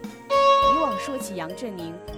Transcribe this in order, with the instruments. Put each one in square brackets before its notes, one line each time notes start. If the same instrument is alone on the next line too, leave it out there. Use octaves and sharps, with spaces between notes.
[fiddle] C#5